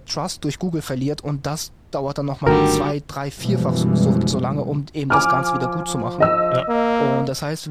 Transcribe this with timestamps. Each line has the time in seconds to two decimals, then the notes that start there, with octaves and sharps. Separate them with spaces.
2.47 G#1 D3 D#3 G3 A3 F#4 A#4 G5
3.39 F#2 B2 E3 F3 G3 G#3
5.10 F3 G#5 D6 F6
5.86 F3
6.20 D#5 E6
6.68 A#3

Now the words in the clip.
Trust durch Google verliert und das dauert dann nochmal zwei, drei, vierfach so, so lange, um eben das Ganze wieder gut zu machen. Ja. Und das heißt,